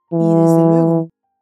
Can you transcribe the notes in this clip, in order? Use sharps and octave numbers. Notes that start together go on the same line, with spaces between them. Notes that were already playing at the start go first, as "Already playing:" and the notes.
E3